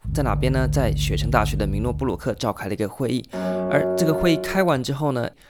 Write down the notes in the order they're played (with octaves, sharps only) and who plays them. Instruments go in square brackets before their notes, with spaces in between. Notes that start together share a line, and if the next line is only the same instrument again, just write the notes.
[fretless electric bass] G#1 D2
[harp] F#2
F4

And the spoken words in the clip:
在哪边呢？在雪城大学的明诺布鲁克召开了一个会议，而这个会议开完之后呢，